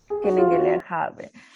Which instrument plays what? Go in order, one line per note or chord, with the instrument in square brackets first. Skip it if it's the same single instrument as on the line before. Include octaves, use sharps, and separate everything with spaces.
[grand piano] G#4
F#4
F4
F#4